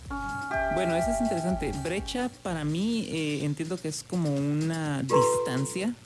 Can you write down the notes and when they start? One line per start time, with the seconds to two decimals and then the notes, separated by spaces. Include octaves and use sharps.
0.10 C#4
0.51 G4 E5
5.10 F4 G4 A4 B4 A#5 C6